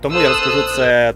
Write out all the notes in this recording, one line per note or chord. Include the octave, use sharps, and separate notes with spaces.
A4 C5 D#6 E6 F#6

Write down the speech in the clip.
тому я розкажу це